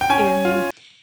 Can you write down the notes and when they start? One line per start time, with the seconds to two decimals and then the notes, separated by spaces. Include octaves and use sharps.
0.01 G5
0.10 C#4 G#5
0.45 F4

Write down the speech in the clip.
Øh,